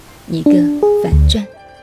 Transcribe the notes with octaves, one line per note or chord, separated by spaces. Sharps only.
D4
G#4
D2